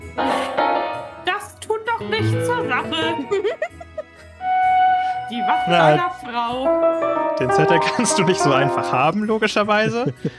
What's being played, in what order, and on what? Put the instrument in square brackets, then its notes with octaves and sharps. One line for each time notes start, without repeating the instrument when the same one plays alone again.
[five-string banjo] C4 D#4 F4 G#4 B4
C4 C#4 C#5 D5
C#4 D#4 F4 A4 A#4
D#4 D5
[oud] G#3
A2
E3
A3
E4
A#4
[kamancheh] F#5
F#5
[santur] E4
E5
D5
D#4
G4
A#5
C6
D#4
F4
C4